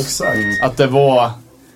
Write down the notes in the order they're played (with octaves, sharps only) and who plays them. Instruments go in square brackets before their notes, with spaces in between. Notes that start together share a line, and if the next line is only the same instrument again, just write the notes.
[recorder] A#6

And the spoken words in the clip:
Exakt. Att det var